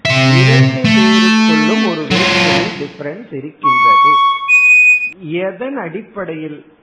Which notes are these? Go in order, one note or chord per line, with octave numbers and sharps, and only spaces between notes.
C3 E5
A3
F#3 F4
C#6
D#7